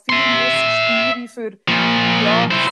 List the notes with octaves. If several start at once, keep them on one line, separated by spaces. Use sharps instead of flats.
E5 C6
A#2 F3
E4 C5